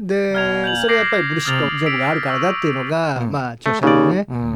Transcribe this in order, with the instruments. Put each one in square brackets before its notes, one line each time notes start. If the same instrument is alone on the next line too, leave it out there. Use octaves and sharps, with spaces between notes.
[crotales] F6 G#6 F7
G6 F7 F#7
D6 A#6 C7 D7
D#6 F6 A6 F7
E6 B6 D7 F7
C#6 E6
[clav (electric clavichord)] A3
[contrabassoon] D#2 [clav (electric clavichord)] C#3 D5